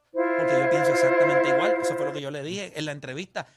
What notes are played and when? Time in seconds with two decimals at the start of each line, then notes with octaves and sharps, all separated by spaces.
0.14 E4 F4 C5